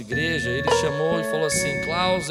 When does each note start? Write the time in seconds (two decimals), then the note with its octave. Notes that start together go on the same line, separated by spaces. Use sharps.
0.12 E2 B2 A#3 A6
0.42 C#5
0.67 A#4 B4
1.11 A3
1.52 D#1 A1 F#3 C#7